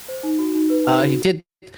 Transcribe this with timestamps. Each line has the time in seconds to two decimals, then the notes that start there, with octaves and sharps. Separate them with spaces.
0.08 C5
0.23 D#4
0.39 F#4
0.54 D#4
0.70 B4
0.85 D#4
1.00 F#4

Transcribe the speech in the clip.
Uh, he did.